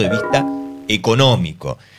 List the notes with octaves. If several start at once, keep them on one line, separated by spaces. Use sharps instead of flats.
D#5
B4
G#4
F4
C#4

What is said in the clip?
de vista económico.